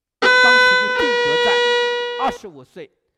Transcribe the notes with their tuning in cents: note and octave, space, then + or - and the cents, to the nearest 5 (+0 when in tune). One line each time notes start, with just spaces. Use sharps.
B4 +30
B4 -40